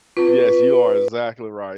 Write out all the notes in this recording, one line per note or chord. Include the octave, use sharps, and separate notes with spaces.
C4 F4 B4